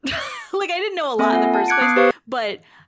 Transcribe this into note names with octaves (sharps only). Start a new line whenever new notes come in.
A#3 C4 A4 E5 G#5
F4 F#5
A5
D6 F#6 G#6 C#7 D7
B3 D#6 C7
G4 B4 C5 F5 C#6